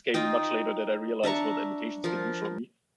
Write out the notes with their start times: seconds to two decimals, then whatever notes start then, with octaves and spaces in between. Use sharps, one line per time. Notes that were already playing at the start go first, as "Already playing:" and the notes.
0.14 D#4 F4 D#5 G5
1.23 D4 E5 A#5 C#6
2.04 F3 A#4